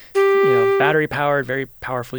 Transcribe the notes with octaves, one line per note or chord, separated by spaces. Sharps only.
G4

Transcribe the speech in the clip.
you know, battery powered, very powerful.